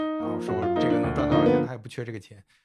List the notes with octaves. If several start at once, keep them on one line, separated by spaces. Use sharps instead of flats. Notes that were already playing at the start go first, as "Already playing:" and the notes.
Already playing: D#4
F3 A#3
F#2 F#4
F4
F3 A#3 D#4
D4
D2
D4
D3 F3 A#3 D#4
B3